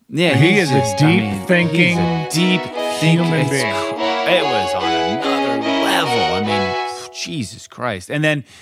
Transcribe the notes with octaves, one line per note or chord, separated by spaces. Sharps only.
G#4 C#5 F#5
C#4 G#4 C#5 G#5
A#3 C#4 F#4
D#4 A#4 C#5
F#4 B4 D#5 G#5
B3 D#4 F#4 A#4 E5
B3 E4 G#4 D#5
B3 E4 G#4 B4
E4 G#4 C#5
A#3 E4 A#4 C#5 F#5
G#4 C#5 F#5
E4 G#4 B4 F#5
C#4 G#4 D#5
C#4 E4 A#4 D#5
F#4 A#4 D#5 F#5
F#4 B4 E5 G#5